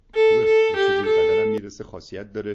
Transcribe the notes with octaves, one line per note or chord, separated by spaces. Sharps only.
A4
A4
G4
A4